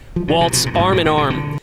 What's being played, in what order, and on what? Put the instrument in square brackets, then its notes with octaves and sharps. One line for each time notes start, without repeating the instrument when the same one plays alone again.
[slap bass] F3
B2
C3
B2
A#2
G2
G#2
A#2
A#2
C3
D3